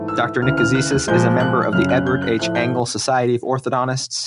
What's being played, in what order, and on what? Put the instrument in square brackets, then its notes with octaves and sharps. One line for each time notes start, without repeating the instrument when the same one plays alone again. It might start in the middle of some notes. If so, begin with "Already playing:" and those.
Already playing: [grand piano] G#2 E3 A3
E6
D2 C#3 E3 F6
F6
F#6
F#6
A#2 F3 G#3 G6
F#6
F#2 C#3 F#3 F6
F#6
G6
F#6
A2 F3 A3 F#6
G6